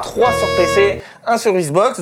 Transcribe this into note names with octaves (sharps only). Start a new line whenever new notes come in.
E2 B2 A#3 C#5